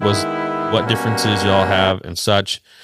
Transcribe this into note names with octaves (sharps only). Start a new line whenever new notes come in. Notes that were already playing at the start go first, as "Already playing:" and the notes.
Already playing: D#3 G#3 B3 E4
B2 G3 A#3 C#4